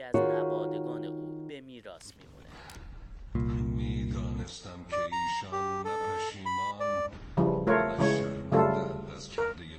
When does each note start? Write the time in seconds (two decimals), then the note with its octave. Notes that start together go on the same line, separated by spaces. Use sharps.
0.14 D#3 F4 F#4 G#4 C#5
3.35 C2 A#2
4.92 D5
5.12 A#5
5.52 G4
5.85 A4
6.46 B5
6.80 D5
7.37 C#3 E3 F3 G3
7.67 A3 F4 A#4 C#5
7.99 C#3 E3 G#3 C#5
8.52 C#3 F#3 G3 A3 F4 A4
9.38 A#4